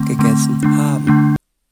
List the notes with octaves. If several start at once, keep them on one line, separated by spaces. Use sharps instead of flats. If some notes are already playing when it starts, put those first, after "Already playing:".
Already playing: D3 A3 C4
D3 A3 C4
D3 A3 D4
D3 A3 D4